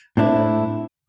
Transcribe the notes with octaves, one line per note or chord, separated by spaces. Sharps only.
A2 C4 D4 E4